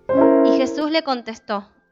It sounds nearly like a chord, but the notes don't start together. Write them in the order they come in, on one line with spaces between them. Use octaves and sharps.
C5 C#4 E4 A#4